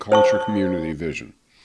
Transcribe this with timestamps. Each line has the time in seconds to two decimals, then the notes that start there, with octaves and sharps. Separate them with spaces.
0.12 C5 A5 C#6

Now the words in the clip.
culture community vision.